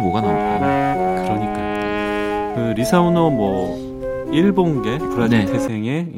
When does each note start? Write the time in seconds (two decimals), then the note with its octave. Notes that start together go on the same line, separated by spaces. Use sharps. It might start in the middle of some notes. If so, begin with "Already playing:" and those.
Already playing: F#5
0.23 G#2 G#3
0.59 C#3
0.95 F#2 F#3
1.32 G#2 G#3
2.06 G#5
2.30 G#5
2.50 F#5
2.55 E5
2.78 A2 A3 E5
2.91 F#5
3.03 E5
3.15 C3 C4
3.47 C#5
3.52 D#5
4.01 C5
4.26 E4
4.74 F#4
4.98 C#3 C#4 F#4
5.47 C5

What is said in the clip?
뭐가 나올까요? 그러니까요. 네. 그 리사 오노 뭐 일본계 브라질 네. 태생의